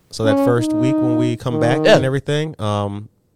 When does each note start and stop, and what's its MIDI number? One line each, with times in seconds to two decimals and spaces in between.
0.25 0.48 61
0.58 1.31 63
1.52 2.05 51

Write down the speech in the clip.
So that first week when we come back yeah. and everything, um,